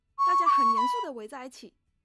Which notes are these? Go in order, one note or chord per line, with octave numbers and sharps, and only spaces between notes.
C#6
D6
C#6
C#6
B5